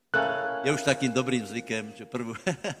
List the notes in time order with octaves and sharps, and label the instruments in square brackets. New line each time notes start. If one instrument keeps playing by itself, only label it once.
[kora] C#4 E4 A4 [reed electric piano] A#4 F5 G#5 [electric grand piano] F#6